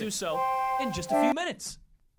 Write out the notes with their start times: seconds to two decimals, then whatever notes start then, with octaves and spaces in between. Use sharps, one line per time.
0.32 C5 G5 C6
1.08 D4 C5 E5 G5